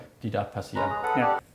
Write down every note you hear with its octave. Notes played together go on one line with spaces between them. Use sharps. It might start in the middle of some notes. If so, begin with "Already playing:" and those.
G#3 C#4 B4 A#5
G#4
A4 B4 F#5
D4 G4 D5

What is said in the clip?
die da passieren. Ja.